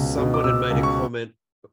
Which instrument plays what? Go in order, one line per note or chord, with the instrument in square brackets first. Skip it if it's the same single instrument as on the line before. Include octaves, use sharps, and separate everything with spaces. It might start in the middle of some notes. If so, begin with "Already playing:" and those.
Already playing: [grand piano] C#2 B2
B2
D6
B2 E6
C#2
C#6